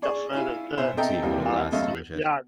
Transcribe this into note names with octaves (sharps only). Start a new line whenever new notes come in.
G#4 D5 G#5 C#6
E4 F4 G#5
B2 C5 E5 G#5
C4 A4 D#5 E5 G5 A#5
D#2 E3 G3 C4
F#2 A3 A4 D#5 F5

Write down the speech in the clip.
caffè, del tè. Sì, quello classico. Con le, certo.